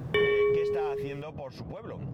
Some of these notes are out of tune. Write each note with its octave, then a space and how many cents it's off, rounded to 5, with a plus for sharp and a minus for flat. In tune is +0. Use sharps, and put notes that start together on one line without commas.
G#4 -5